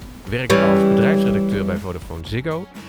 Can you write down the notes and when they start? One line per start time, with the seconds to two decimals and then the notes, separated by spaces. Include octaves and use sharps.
0.50 E3 G3 C#4